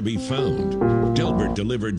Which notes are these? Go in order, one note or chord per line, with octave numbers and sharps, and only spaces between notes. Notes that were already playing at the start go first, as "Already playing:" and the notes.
C4
G4
G3
A#2
A#2
A#1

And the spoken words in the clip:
be found. Delbert delivered